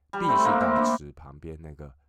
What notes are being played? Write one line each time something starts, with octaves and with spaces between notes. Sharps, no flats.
G3
A3 C4
A#3 D4
C4 E4
A#3 D4